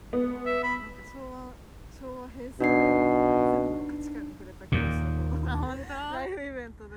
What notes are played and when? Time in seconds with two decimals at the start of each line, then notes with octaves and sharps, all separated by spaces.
0.13 B3
0.46 E5
0.63 B5
2.60 B2 D4 D#4 C7
4.72 D#2 A#2